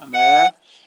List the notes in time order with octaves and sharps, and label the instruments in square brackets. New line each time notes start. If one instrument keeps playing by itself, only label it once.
[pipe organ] F#5